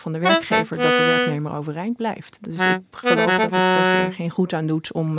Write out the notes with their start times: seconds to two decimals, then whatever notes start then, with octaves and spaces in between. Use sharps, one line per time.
0.25 F#4
0.29 E4
0.52 A3
0.76 B3
2.59 F#3
3.06 B3
3.16 A3
3.27 F#3
3.39 A3
3.51 F#3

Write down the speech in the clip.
van de werkgever dat de werknemer overeind blijft. Dus ik geloof dat, het, dat je er geen goed aan doet om